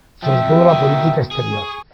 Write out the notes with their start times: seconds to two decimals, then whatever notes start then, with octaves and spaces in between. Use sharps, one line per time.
0.22 F3 E5 G5 A5
0.42 F2
0.69 B2 D#3
1.31 G#4
1.52 G#5 C#6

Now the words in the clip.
sobre todo la política exterior.